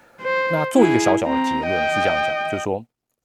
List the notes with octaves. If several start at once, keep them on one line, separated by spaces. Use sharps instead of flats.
C5
E4 G#4
C4 A#5
D#5 G5